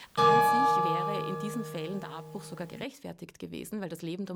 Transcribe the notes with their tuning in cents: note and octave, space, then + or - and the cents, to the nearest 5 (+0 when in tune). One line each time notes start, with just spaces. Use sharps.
D#3 +5 D5 +0 G#5 +25